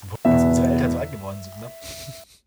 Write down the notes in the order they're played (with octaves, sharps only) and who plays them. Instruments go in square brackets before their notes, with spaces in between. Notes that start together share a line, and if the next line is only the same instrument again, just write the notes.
[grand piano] E2 B2 B3 E4 E5